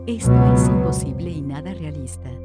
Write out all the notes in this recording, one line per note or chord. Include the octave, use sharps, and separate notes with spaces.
C#2 B2 F#3 B3